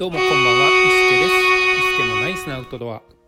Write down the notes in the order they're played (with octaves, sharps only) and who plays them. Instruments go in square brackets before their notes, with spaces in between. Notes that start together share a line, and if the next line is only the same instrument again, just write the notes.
[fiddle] F#4 D#6